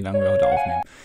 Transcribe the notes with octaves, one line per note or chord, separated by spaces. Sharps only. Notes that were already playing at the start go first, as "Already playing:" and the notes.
C#5
F5
F#5
G#5